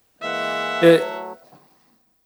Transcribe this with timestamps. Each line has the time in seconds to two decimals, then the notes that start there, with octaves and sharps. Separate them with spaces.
0.21 E3 G#3 A#3 E5 F#5
0.96 F#3 A3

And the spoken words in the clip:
E,